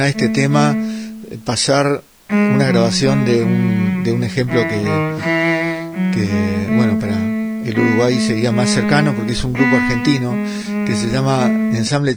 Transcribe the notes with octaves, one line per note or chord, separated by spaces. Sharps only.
A3
A3
G#3
F#3
G#3
F#3
E3
D#3
E3
F#3
G#3
A3
A3
B3
A3
G#3
B3
G#3
G#3
A3